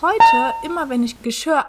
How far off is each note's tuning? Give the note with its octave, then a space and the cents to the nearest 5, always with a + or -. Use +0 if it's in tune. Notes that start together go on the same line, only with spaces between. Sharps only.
A#5 -35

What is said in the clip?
heute, immer wenn ich Geschirr